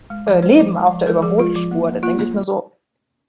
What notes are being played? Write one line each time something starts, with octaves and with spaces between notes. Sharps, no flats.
G#3
F3
G#3 C5
F3
G#3
F3
G#3 A#4
F3 G#4
G#3 F4
F3
A#3
A#3
A#3 F4
A#3